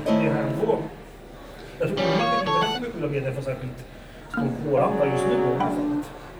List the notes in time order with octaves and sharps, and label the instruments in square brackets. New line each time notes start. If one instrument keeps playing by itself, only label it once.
[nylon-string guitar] D#3 A3 E4 C5 C#5 D#5
[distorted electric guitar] F3 G3 [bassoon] C#4
[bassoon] F4 [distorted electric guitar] C#5
[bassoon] A4 [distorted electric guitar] C#5
[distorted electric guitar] F#5
[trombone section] A1 [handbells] A#3 F6
[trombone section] C#3 F#3 [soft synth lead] F#4 [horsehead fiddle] G#4 D5 [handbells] F5
[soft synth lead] D4 [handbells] F#5 G5 B5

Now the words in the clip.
det har ändå... Jag tror ingen man, inte man kan beskylla medierna för särskilt stor kåranda just nu i det här fallet.